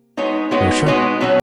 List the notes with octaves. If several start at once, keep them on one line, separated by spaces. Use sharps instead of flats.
G#3 B3 D#4 F#4 C#5
G#3 B3 D#4 F#4 C#5
G#3 B3 D#4 F#4 C#5
B2 F#3 C#4 F#4